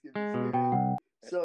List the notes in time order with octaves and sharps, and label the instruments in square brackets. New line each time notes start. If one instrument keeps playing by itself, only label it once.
[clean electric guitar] G#3
B2
[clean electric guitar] B2 [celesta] G5
[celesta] G5
[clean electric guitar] C2 [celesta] F#5